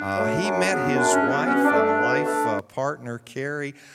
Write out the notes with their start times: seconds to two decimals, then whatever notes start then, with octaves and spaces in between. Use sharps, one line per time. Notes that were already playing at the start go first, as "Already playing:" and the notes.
Already playing: D4
0.16 F#3 A3
0.42 F#2
0.68 C#3 F#3 B3
0.94 F#2 D4
1.12 C#4
1.20 C#3 F#3 B3
1.30 D4
1.46 B2 C#4
1.64 D4
1.73 A3
1.81 D4
1.99 B2
2.25 A3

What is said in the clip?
he met his wife and life partner, Carrie,